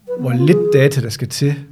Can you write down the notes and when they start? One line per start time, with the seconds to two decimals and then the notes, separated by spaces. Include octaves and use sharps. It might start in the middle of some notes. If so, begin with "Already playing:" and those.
0.07 B4
0.18 B3
0.28 A#3
0.38 F4
0.49 G#4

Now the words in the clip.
hvor lidt data der skal til,